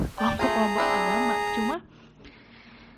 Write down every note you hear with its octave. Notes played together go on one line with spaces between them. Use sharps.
D5 G5
A3 F4 G#4 G#5 A#5
C4 D4 E4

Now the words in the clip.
kelompok-kelompok agama. Cuma